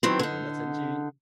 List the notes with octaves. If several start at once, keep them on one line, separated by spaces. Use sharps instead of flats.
D#3 E3 F#3 B3 C4
D3 D#4